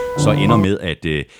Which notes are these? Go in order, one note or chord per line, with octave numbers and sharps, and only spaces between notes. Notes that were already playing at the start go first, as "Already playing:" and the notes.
Already playing: B4 B5
G1 F2 D3
E3 C6